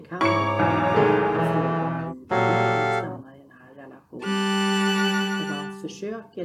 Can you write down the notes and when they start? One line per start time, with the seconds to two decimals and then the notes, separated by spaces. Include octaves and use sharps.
0.21 G#2 E4 C#5 A#5 C#6 D6 C#7
0.59 B1 E2
0.94 D#3 G#3 A3
1.33 E3
2.31 A#2 F#3 G4 A4 F5
4.23 G3 G4 A5 F#6